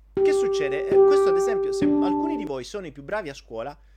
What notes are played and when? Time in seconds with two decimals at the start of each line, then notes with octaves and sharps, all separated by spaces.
0.17 G4
0.92 G4
1.82 D4